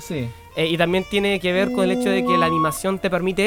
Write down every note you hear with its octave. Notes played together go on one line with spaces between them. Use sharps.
B3
C#6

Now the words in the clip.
Sí. Eh, y también tiene que ver con el hecho de que la animación te permite